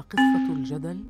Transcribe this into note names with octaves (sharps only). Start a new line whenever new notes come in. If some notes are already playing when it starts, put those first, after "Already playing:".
C4